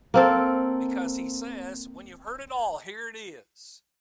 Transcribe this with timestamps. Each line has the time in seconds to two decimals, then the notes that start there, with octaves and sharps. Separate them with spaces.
0.14 A#3 C4 A4